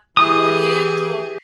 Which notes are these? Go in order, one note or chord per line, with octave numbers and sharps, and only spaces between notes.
E3 G4 G#4 D#6